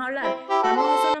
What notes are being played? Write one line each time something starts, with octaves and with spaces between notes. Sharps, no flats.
C4 E4
E4 G4
F#4 A4
A4 C5